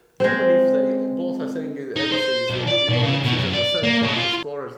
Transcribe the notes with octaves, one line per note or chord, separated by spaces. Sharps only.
G#3 C4
D#4
C5
B1
D5
B2
C#3
B2
F#2
D5
A#3
B2
F4